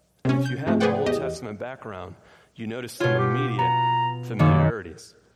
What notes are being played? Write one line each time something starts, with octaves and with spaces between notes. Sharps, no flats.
C3 C#4
G6
G#2 C3 F3 G#3 A3
G#4 B4 C5 D5 F#5 G5
E2 G4 D#5
B2 F4 C#5
G4
B3 A#5
F#2 D#3 A#3